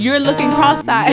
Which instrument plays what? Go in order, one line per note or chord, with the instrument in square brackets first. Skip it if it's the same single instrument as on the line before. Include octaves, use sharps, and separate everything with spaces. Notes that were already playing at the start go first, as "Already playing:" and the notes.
[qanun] D#3 D#4
D4
D#4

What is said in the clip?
you're looking cross-eyed.